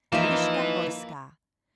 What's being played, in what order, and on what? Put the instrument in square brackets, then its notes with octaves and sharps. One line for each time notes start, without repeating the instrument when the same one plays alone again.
[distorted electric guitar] E3 [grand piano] F3 D#4 [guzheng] A#3 E5